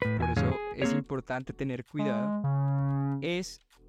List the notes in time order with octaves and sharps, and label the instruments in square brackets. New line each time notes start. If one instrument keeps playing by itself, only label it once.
[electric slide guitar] A2 B4
E2 E4 G#5
F2 A2 D3 G#4 C#5 F5
G#4
A#3 C4 G#4 C#5
[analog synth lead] G#3
C#3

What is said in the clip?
por eso es importante tener cuidado, es